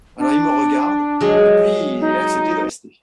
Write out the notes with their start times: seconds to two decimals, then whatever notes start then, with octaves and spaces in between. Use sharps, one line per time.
0.19 D4
1.21 F#3 G#3 G#4
2.01 D#4